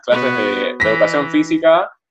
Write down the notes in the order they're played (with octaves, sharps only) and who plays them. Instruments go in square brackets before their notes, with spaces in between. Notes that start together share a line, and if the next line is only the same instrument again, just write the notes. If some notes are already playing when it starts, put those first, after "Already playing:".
[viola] B3 F#4
[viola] E3 [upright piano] A#6 B6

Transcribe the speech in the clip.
clases de, de educación física,